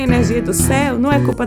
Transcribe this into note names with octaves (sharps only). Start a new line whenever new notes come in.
E2 B2 E3
E2 B2
B2